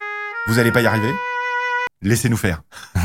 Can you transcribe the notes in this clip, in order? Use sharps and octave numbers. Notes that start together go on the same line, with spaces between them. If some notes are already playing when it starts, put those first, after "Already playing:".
Already playing: G#4
A#4
B4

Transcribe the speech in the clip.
vous n'allez pas y arriver, laissez-nous faire.